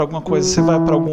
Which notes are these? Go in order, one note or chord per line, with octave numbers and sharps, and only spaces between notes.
F#3
E3